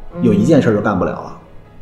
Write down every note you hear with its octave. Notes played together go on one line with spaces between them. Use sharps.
F3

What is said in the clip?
有一件事就干不了了，